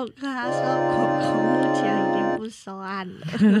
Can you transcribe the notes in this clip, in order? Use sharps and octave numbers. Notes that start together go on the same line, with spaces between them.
C#3 C4 D#4 F4 D5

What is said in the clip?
跟他说，果果目前已经不收案了。